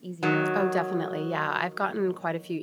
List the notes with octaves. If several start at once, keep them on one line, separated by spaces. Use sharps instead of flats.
D#3 F#3